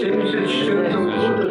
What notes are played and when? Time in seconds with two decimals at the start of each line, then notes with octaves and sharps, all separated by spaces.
0.09 D3 B4 D5
0.35 A3 C5 E5
0.61 A3 D5 F5
0.86 C4 C5 E5
1.12 A2 G4 B4